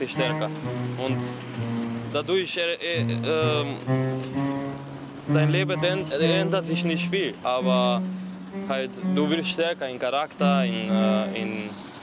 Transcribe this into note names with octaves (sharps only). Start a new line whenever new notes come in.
D#3
B2
B2
A#2
A#2
B2
C3
C#3
D3
D#3
E3
F3
F#3
G3
F#3
F#3
G3